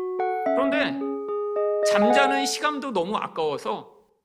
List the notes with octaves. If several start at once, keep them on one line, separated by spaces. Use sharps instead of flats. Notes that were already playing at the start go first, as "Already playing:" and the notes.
Already playing: F#4
A4 F#5
C#4 E5
C#4
G#4
G#4
G#4 D#5
G#4 D#5
G#5
A4 F#5